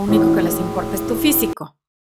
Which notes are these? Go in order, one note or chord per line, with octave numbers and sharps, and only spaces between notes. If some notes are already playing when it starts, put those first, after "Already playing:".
A2 E3 G#3 C#4 F#4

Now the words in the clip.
único que les importa es tu físico,